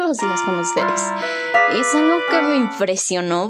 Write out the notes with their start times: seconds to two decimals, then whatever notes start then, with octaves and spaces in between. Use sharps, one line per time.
0.19 F4 D5 A#5
0.77 G3 E4 F4 C6
1.22 B4 E5
1.54 G#4 D5 F5 E6 B6
1.92 B5 D6
2.28 C#4 A4 F#5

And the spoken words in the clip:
los días con ustedes. Es algo que me impresionó